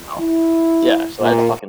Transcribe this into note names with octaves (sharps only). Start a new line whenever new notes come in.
E4
A#2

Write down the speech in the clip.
now. yeah, so that fucking